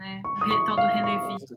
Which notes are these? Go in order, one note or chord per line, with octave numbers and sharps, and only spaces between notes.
C#6
D#6
C#6
F5
C#6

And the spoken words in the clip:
né? O re, tal do relevé,